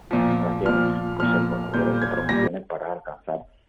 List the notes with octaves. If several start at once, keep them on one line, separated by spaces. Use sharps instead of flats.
A#2 F3
A#2 F3 F6
A#2 F3 F6
A#2 G3 G6
G#6
A#2 G3 A#6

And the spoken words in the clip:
administración, pues se colabore, se promocione para alcanzar